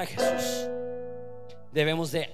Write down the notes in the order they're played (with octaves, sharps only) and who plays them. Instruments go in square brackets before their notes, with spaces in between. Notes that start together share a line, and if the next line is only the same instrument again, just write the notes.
[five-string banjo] B3 C5 E5